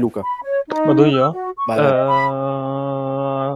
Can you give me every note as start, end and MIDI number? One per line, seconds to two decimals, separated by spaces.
0.23 0.40 83
0.43 0.60 73
0.68 1.08 63
1.14 1.26 88
1.32 1.50 66
1.58 1.73 85
1.76 1.89 69
1.92 2.02 75
2.08 2.25 83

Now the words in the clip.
Luca. Vado io? Vai, vai.